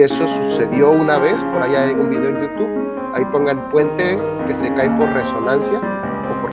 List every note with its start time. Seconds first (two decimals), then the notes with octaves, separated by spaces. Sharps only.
0.10 C#3
0.31 G#3
0.51 D#3
0.72 G3
0.92 G4
1.13 F3
1.33 C#3
1.53 F3
1.74 C3
1.94 A#3
2.14 D#4
2.35 D#4
2.56 G#3
2.76 C#4
2.97 C4
3.17 G3
3.37 C4
3.57 C4
3.78 D#3
3.99 G2
4.19 D#3
4.39 F2
4.60 C#3
4.80 D#2
5.01 G4
5.21 C4
5.42 G#3
5.62 C4
5.82 G3
6.03 C#2
6.24 C4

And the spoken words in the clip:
eso sucedió una vez, por ahí hay algún video en YouTube, ahí pongan puente que se cae por resonancia o por